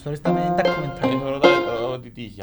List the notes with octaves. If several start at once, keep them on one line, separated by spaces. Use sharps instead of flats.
F3 C4
F4 C5
C4
F4 C5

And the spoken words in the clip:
θωρείς τα με είναι τα Ε, κομμεντάρια. θεωρώ τα- ό,τι τύχει.